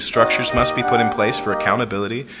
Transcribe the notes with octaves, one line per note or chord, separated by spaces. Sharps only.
C4 D#4 F#4 D#5
A#3 D#4 G4 D#5
G3 D4 G4 F#5
A#3 D4 G4
A#3 D#4 G4 D#5